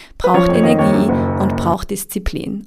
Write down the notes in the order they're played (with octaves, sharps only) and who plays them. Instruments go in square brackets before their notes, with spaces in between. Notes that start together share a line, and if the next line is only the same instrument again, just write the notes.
[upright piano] B4
F3 C#5
F2
C#5
D#3 D#5
D#2 C#5
F#2
F#1